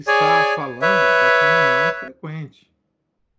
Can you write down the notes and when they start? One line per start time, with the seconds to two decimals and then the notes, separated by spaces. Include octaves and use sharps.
0.07 G#4 C#5 D5 G#5
0.82 B4 C#5 E5